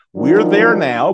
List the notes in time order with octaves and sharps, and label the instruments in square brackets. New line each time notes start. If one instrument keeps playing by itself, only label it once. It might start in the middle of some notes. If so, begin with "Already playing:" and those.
[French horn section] D#3 F3 F#3 D4 D#4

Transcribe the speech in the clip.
We're there now.